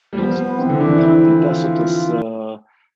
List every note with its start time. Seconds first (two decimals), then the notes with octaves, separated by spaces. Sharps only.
0.13 G3
0.19 F3 B3
0.39 B3
0.59 E3 C4
0.70 D3
0.78 E3 D4
0.98 C4 E4
1.38 F4